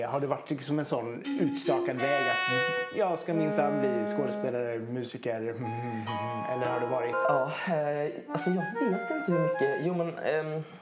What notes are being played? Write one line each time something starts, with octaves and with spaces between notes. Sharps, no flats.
C#4
F4
F#4 F5
B4
G#3
G#5
D#5 G#5 B5 C#6
E4 A#4
C5 F6
D4
F#5
G#5
A#4
F5
C5
G#5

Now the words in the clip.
Har det varit liksom en sån utstakad väg att jag ska minsann bli skådespelare, musiker? Eller har det varit? Ja, eh, alltså jag vet inte hur mycket. Jo men eh,